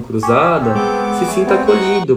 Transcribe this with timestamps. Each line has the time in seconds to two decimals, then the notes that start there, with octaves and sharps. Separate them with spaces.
0.23 G4 G#5 C#6
0.61 C4 A4
0.75 G#3 B3 D6
1.27 A3 C#5 G#5
1.46 B3 C4
1.67 D#4 F#5 C#6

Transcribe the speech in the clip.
cruzada, se sinta acolhido,